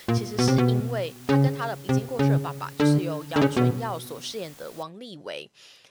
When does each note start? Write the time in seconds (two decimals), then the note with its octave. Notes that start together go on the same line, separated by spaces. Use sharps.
0.08 A#2
0.39 B2
0.48 C3
0.58 B2
1.29 C#3
1.89 C3
2.19 C#3
2.80 D3
3.36 D3
3.41 C#3
3.57 B2